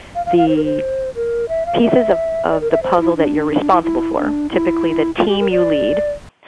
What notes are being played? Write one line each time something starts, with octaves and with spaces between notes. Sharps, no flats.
F5
F5
F5
C5
A#4
C5
A#4
E5
F5
E5
D5
A#4
E5
C5
E4
D4
D4
D4
E4
E4
D4
E4
F4
G4
A#4
D5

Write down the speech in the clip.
the pieces of, of the puzzle that you're responsible for, typically the team you lead,